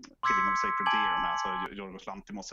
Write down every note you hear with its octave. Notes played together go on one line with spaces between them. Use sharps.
C6 D6 E6 G#6 B6 C#7
G#5 A5 D6 G#6 F#7